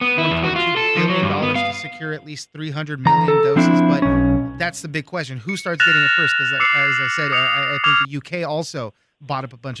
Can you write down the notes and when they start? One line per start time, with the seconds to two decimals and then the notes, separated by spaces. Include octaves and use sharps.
0.01 B3
0.18 E4
0.31 E2
0.44 F#4
0.56 F4
0.77 A4
0.97 F3
1.09 F#3
1.22 G2
1.42 B3
1.55 F5
3.06 E3 A#5
3.28 A4
3.56 F3 C4 D4 E4
4.02 B1 C#4
5.49 C#7
5.80 F6 F#6 A6 A#6 E7 F7
6.60 D6 E6 C7 C#7
7.32 D#6 C#7 F7
7.84 D6 F6 G#6 F7